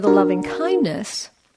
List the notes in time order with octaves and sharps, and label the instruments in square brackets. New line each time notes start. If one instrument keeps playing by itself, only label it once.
[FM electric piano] D4 F#4 A#4